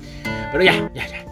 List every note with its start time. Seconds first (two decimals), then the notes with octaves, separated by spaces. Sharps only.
0.25 A2 D4
0.66 E3 G#3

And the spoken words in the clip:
Pero ya, ya, ya.